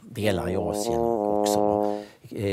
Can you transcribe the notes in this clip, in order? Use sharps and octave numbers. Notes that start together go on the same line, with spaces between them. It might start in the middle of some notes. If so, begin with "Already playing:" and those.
A#2
G#2
A#2
G#2